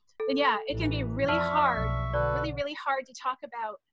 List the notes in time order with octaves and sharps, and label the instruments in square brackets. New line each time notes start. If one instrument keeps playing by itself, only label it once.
[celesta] A4
[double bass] A1 E3
[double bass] F2 [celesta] D5 A5 F6 [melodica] E5 C#6
[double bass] B1
[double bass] D3 [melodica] F#4 A4 B4 [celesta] D5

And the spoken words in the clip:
then yeah, it can be really hard, really, really hard to talk about.